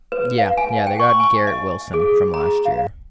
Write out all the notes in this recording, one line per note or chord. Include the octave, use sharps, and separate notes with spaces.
B4
F5
G#5
G5
C#6
G#5
D#5
G#4
A#5
F5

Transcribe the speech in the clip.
Yeah, yeah, they got Garrett Wilson from last year.